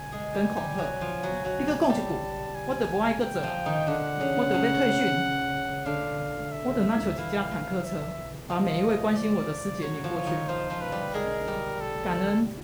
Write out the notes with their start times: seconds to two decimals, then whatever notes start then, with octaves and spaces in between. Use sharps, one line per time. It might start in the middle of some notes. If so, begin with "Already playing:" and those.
Already playing: G#5
0.12 G#3 G#4
0.34 G3 G4
0.56 G3 G4
0.78 F#3 F#4
1.01 F3 F4
1.23 F#3 F#4
1.45 F#3 F#4
1.67 G3 G4
1.89 G3 G4 A5
2.55 G#5
3.21 G5
3.43 F3 F4
3.65 D#3 D#4
3.87 D3 D4 F#5
4.20 C#3 C#4
4.54 C#3 C#4
5.86 D3 D4 F5
6.52 E5
7.18 E3 E4 F5
7.84 E5
8.50 F3 F4 D#5
9.17 D5
9.82 F#3 F#4 C#5
10.04 F3 F4
10.26 D#3 D#4
10.48 F3 F4 C5
10.70 F3 F4
10.81 B4
10.92 G3 G4
11.14 G#3 G#4 A#4
11.48 G3 G4
11.81 A4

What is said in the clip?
跟恐吓。你搁讲一句，我就不爱搁做啊！我就要退训，我等那求几架坦克车，把每一位关心我的师姐撵过去。感恩